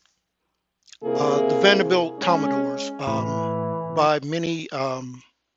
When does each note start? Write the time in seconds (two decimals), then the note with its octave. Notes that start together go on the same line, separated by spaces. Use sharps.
1.03 C3 A#3 E4 G#4
2.19 G#3 C#4
3.07 A2 E3 B5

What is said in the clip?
uh, the Vanderbilt Commodores, um, by many um,